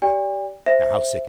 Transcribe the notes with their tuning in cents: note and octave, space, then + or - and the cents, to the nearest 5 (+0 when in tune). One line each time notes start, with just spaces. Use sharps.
G4 -15 D5 -20 G5 +45
C5 +5 E5 +0